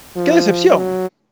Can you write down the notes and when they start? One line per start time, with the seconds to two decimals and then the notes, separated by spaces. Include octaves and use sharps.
0.16 F3
0.70 F#3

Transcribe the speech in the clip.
qué decepción.